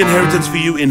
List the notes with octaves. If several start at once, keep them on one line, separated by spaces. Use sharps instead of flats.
A#2
G2
D#3
D3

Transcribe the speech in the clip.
inheritance for you in